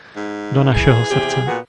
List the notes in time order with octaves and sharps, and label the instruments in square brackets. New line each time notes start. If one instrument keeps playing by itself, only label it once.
[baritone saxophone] G#2
[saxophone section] E3 [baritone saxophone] G#4
[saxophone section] E2 C3 G4
A#2 B3 F#4